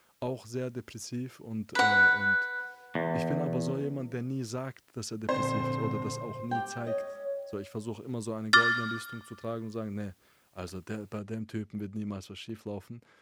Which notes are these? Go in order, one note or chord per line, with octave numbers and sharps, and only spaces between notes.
B4 F#5
E2
A#1 D3 C4 C5
G4 G5
C#5 D#5
D6 F6 A6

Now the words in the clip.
auch sehr depressiv und, äh, und ich bin aber so jemand, der nie sagt, dass er depressiv ist oder das auch nie zeigt. So, ich versuche immer so eine goldene Listung zu tragen und sagen, nee, also der, bei dem Typen wird niemals was schief laufen.